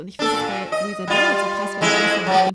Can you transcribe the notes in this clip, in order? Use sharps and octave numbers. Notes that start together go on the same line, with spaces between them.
D4 A4
A#2
D#5
G3 F4
F2 G#3 E4
F3 F#3